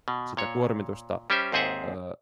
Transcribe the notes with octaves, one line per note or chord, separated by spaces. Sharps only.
B2
A#2 C#5
G3 C#4 G4 C5 E5
D#2 G#2 C4 G#4 E5 F#5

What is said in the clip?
sitä kuormitusta ö,